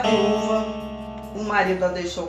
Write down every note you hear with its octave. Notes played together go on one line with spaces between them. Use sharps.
D3 G#3 A3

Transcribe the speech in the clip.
viúva, o marido a deixou